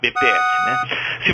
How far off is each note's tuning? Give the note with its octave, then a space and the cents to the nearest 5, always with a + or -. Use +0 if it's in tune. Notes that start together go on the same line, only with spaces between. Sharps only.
F#5 +0 D#6 +0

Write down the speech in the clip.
bps, né? Se